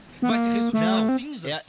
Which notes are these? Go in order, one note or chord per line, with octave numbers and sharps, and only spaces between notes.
B3
A#3
A3
C4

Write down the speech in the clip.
Vai se ressurgir Não, das cinzas.